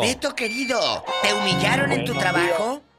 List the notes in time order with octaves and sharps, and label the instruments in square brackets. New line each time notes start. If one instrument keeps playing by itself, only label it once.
[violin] D7
C5 F#5
[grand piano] E2 C#3 F#3
[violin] F#5 C#6
[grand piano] A5 A#5 B6